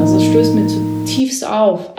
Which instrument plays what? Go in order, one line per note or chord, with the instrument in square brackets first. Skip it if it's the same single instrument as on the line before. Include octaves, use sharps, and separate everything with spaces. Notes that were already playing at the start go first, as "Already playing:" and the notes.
Already playing: [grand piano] A2 F3 A#3 D#4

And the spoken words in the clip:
Also das stößt mir zutiefst auf.